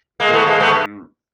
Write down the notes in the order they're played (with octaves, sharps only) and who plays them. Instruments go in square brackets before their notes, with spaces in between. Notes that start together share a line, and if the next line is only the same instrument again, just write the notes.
[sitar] G#3 A#3
A3 B3
G#3 A#3
A3 B3